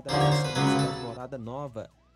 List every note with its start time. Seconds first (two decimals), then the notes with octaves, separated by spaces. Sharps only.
0.09 D#2 D3 F3 C5
0.21 C#5
0.32 C5
0.45 B4
0.55 C#2 C#3 F#3 B4
0.67 B4
0.79 A4